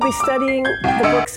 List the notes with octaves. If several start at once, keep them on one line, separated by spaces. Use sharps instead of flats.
A#5 D6
D6 E6
C7
G6 G#6
C2 G5
D2 D#5 E6 C#7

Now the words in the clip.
be studying the books